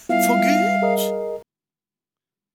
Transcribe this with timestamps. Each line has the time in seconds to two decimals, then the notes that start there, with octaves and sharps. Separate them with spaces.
0.09 G3 B3 E4 F4 E5 F5
0.82 G#4 A#4 D#5